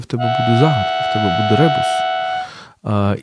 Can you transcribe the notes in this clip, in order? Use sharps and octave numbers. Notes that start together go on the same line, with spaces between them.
E5 F#5